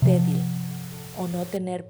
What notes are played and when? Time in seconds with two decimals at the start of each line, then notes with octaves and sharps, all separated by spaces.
0.02 C3 F3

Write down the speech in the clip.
débil o no tener